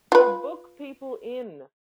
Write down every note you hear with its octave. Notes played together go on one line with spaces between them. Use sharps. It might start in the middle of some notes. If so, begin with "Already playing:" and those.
F4 B4